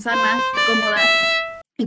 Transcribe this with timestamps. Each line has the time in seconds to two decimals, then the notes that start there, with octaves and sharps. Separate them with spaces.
0.12 C5
0.55 D5
0.98 E5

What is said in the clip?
sanas, cómodas y